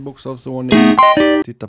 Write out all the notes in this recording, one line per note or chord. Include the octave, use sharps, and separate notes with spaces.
A3 B3 D#4 G#4
D#5 G5 C6
D#4 G4 D5